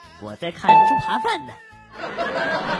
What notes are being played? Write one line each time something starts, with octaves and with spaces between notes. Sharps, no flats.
A5